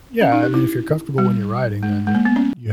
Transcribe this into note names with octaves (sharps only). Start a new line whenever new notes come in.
C#4
D#4
G4
E4
G3
G#3
G#3
A#3
B3
C#4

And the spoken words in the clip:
Yeah, I mean if you're comfortable when you're riding, then you